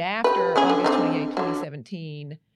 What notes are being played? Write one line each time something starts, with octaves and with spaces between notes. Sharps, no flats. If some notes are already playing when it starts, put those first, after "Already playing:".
G4 B4
B3 C#4 G#4
D3
D3 C4 D#4
D3 F#3